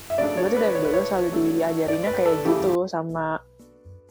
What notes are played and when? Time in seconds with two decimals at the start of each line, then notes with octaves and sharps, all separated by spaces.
0.10 E5
0.18 C#3 F#3 A3 D4 D5
0.37 C#5
0.57 B4
0.75 C#5
0.85 B4
0.94 C#5
1.32 F#3 A3 D4
1.88 D5
2.07 B4
2.26 A4
2.45 C#3 E3 A3 E4 G4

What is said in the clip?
gue tuh dari dulu selalu diajarinnya kayak gitu sama